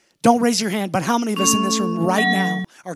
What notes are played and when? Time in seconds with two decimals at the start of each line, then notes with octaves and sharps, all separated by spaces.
1.36 A3 C#4
2.18 F#3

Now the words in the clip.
Don't raise your hand, but how many of us in this room right now are